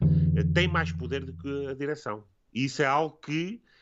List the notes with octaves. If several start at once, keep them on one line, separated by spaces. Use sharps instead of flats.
F2 D3 E3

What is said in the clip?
Uh, tem mais poder do que a direção. E isso é algo que